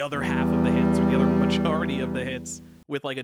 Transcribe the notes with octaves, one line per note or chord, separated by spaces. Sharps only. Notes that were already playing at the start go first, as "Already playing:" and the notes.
E2 G3